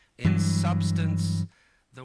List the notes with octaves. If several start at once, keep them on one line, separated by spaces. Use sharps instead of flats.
G2 E3 F#3